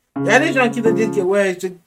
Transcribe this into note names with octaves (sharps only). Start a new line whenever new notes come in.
C#3
C#3 F3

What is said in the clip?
Il y a des gens qui te disent que, ouais,